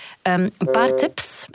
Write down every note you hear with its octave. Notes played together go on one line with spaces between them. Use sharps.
C3